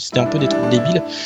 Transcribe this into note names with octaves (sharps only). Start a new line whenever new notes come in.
G2 E4
D4
E3 G3 E4
D4
A2 D4
E4